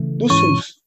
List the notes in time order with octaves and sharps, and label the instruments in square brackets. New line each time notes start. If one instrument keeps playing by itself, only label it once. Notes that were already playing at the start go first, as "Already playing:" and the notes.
Already playing: [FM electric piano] C#3 E3 A3
[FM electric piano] G#2 E3 G#3 C#4 [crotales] C#6